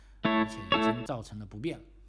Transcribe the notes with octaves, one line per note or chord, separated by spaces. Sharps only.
A3 E4 A4 C#5
A3 E4 A4 C#5